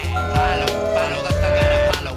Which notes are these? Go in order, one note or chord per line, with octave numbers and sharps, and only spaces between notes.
E3 G#3 B3 D4 F4 F#5
E5
E5
D5
C#5
A2 F#3 A3 D4 D5